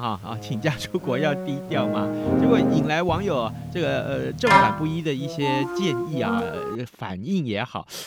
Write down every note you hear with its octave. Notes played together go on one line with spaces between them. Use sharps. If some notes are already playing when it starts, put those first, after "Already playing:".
G#2
F#3
A#2 D#3 G#3
F1 D#2 C3 G#3 A#3 C4
D#1 E2 A#2
G3 F4
E3
D4
F4
F4
E3
A#3
A#4
G#4